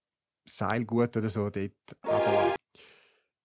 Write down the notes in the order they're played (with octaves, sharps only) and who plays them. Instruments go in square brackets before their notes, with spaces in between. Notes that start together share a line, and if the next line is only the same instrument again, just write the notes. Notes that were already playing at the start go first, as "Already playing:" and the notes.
[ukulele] C#4 A#4 D#5 [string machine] F4 G4 G#5